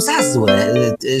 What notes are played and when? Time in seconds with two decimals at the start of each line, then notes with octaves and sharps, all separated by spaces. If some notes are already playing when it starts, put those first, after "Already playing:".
Already playing: B3 A4
0.19 D4 C5
0.48 B3 D5
0.76 A4